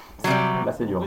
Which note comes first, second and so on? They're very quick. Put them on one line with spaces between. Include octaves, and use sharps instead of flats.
F#3 C3 G3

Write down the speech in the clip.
Là, c'est dur.